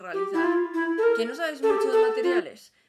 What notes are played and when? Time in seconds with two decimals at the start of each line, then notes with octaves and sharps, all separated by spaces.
0.14 G4
0.34 E4
0.44 F4
0.74 E4
0.98 A4
1.03 A#4
1.63 A4
1.70 G4
1.78 A4
1.93 A4
2.23 F4